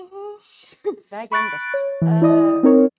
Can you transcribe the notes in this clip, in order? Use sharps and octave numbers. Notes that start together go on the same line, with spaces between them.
B5 C#6 F#6 A6 D7
C#5
E3
E4 D5 D#5 D#6
C4 D#4 A#4 C#5